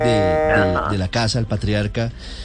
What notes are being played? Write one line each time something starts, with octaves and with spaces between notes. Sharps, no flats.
D#3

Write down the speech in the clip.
de, de la casa, al patriarca,